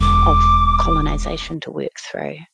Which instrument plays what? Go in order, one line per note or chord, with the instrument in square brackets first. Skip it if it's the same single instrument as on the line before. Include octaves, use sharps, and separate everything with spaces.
[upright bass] E1 [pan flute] D6